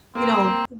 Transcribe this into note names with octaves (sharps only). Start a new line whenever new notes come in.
A#3 C4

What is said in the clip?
you know,